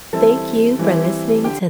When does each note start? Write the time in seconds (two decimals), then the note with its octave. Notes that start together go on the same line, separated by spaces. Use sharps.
0.13 E3 G3 C4 E4 A4 A5
0.79 E3 G3 C4 E4
1.44 D3 G4 G5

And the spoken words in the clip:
Thank you for listening to